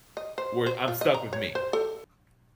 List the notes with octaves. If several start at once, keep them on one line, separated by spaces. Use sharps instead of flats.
D#5
C5
C5
F4
D#5
A#5
C#5
C5
A4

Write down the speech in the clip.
we're, I'm stuck with me.